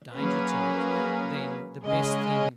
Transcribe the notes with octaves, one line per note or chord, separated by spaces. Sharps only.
F#3 A#3 C#4 G#4 B4
C#3 G#3 C#4 G#4 D#5